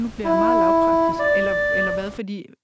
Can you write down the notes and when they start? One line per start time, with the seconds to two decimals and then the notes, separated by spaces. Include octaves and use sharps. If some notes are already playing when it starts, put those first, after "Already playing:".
0.25 E4
1.19 D5